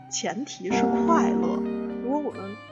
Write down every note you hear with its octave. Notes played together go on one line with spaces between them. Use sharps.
C2 A#3